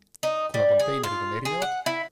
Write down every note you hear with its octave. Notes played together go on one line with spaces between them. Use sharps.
D#4
G3
G#4
F4
G#4
F#5
E4